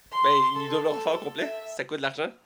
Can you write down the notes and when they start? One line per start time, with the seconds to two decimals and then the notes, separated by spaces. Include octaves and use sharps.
0.12 C6
0.56 A4
0.87 A4
1.38 E5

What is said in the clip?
Ben, ils doivent le refaire au complet. Ça coûte de l'argent.